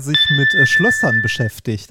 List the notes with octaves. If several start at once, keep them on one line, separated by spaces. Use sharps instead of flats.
A6